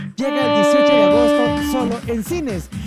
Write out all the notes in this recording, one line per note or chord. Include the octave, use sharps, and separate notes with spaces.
D4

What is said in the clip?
llega el 18 de agosto solo en cines.